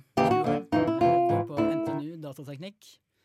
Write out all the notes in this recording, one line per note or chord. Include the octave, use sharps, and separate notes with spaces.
D#2 C#3 E3 G4
F#4
D#2 D3
F2 C#3 E3 D#4
E4
F2 C3 E3 F4
G#2 E3
D2 D3 E4
D#3